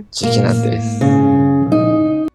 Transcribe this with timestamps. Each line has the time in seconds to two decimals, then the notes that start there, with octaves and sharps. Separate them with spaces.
0.23 A#3
1.01 C#3
1.72 D#4